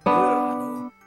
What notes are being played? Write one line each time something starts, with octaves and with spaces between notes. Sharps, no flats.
B3 D4